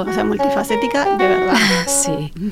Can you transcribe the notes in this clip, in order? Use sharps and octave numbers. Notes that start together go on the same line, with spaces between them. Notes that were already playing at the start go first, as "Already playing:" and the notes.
F#4
C#4
A#4
G4
F#4
B4
C#4
C#4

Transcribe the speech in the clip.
O sea, multifacética de verdad. sí,